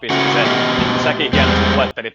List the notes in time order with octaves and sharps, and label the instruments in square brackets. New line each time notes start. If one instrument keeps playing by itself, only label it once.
[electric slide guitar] C#3 A3 F#4
B2 G4 D#5
[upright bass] A3
[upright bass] E2 [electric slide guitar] G3 G#3 C4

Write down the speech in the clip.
pisteeseen, niin kuin säkin hienosti luettelit